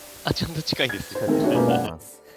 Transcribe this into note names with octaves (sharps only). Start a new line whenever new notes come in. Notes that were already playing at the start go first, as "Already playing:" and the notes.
G#6
C5
D#3 A3 C4 D#4 G#4 A#4
A3 D4 F#4 G#4 C#5
F2 B2 G#3 A#3 B3 C#4
D5 F5 F#5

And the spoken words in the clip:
あ、ちゃんと近いです。近くに感じます。